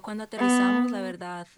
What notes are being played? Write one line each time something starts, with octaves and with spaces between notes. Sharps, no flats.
B3